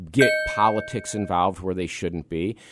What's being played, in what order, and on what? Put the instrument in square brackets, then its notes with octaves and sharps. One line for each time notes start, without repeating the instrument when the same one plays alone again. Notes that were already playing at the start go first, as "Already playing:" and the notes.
[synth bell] D#5 G6 C#7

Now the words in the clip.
get politics involved where they shouldn't be.